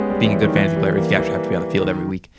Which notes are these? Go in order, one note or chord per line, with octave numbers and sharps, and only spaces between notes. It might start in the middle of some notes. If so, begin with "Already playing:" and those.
Already playing: G#3 B3 C#4 G4 G#4
G3
E3
D#3
E3
G3
A#3
E3
D#3